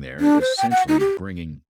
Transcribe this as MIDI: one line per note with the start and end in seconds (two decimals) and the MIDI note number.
0.20 0.38 62
0.41 0.53 72
0.57 0.66 79
0.71 0.83 78
0.88 0.97 63
1.00 1.15 67